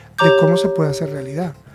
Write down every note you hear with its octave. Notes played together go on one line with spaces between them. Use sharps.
G4 C#5 A#5 D6 G6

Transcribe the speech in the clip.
de cómo se puede hacer realidad.